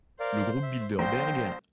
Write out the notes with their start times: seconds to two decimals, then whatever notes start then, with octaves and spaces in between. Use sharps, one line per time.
0.20 A#4 C5 D5 F5
0.63 E5
0.99 A#1 C5 G5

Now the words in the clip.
le groupe Bilderberg